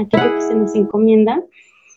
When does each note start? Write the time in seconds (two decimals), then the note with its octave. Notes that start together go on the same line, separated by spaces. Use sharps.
0.13 E4
0.17 F#5
0.21 G#4